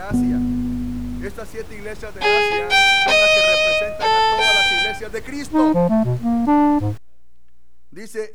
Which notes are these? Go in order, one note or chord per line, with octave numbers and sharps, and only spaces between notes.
G#1 B3
G#4
G5
D#5
A4
G5
D#4
F3
A3
B2
A#3
D4
G#2